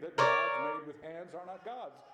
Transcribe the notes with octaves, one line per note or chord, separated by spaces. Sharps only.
A#4 C#5 D5